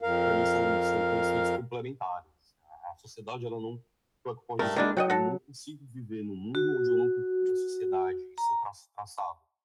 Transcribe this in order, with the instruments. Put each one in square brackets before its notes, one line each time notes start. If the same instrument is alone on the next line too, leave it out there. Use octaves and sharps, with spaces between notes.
[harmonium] F2 A#4 F5
[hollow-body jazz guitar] G2 A#4 [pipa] A3
[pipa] D#3 D4 E4 [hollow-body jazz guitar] G#3 A#3
[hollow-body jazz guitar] F#3 [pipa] D#5 F#5 G5
[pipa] F#4 A4
[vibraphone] F#4
A#5